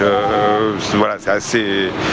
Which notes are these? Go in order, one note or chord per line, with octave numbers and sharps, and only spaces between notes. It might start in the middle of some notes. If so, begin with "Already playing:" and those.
D5
F#5
G5
F#5